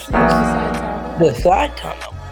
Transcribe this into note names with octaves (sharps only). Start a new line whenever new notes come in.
E2 D#3 F#3 A#3 B3